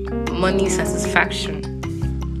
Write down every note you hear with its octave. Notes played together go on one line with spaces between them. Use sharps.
A#3
F#3
G#3
F#3
G#3
F#3
G#3
F#3
G#3
F#3